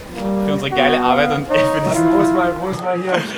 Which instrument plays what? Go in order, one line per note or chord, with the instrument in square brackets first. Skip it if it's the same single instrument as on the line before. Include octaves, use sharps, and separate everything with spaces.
[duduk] G3 [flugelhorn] A#3
[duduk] B3 [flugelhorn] F#4
[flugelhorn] F5
[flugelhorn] D#4 [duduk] C#5
[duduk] E4 [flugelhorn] F4